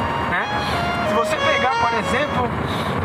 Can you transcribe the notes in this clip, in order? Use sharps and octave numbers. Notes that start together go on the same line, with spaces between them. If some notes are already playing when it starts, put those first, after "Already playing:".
Already playing: A#5
G#5
F5
D#5
C#5
A#4
C#5